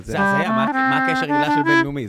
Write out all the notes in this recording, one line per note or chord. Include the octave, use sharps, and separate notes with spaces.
G3
A3
D4
C4
D4
D4
E4